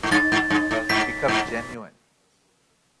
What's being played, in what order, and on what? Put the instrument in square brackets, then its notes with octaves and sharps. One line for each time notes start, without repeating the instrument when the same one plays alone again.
[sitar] G#2
[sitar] G2 [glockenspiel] A6
[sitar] G#2
G2
A2
[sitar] G#2 [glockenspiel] B6
[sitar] G#2